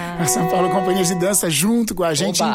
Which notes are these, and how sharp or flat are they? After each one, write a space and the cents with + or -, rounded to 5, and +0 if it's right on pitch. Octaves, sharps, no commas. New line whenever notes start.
F#4 +0 B4 +0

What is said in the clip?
a São Paulo Companhia de Dança junto com a gente, Oba.